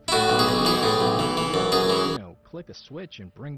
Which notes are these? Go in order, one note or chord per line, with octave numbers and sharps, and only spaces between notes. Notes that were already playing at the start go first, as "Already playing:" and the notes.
E4
A2 F#4
B1
G#4
B1
E3 G#4
A2
B1
E3
E3
F#2
F#2 G#4
E3